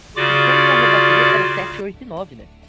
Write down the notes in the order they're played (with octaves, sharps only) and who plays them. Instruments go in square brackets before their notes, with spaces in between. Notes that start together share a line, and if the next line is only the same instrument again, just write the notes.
[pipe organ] C#3 F4 F#4 D5 D6